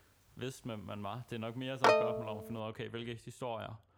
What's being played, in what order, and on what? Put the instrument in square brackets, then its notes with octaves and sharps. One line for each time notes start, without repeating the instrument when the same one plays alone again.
[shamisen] A3 A#4 D#5